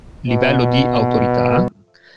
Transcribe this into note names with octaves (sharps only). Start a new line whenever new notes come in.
B2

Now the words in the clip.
livello di autorità,